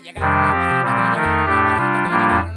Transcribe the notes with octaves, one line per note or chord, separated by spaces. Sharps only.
C3 D#3 G3 D4
F3 C4 G4
A#2 G3 C4
D#3 A3 D#4 A#4
A2 A3 D4 G4
G3 D4 F4
A2 G3 A#3 D4 F4